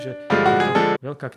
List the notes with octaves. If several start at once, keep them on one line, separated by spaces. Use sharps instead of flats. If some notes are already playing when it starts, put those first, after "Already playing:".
Already playing: D4
G2 D3 F3 G#3 F4
F#4
G#4
D3 F3 G#3 A4